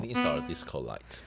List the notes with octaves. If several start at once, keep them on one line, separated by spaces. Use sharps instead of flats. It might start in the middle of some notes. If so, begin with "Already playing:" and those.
B3